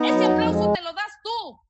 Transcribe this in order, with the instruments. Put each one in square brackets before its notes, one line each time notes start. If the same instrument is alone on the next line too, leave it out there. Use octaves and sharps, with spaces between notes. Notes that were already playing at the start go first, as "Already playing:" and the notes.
Already playing: [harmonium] B3 D#4
F#3
F2
G#3